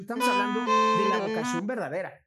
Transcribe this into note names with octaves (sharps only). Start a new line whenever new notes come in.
A3
B3 B4
A3 C5
A3
G3
A3
B3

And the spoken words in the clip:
Estamos hablando de la vocación verdadera.